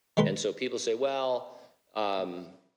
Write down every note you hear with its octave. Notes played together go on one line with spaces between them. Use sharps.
D#3 G#3 B4 C6